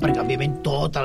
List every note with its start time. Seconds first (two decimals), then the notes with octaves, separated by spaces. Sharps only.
0.02 E4
0.08 E3 F#4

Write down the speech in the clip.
perquè òbviament totes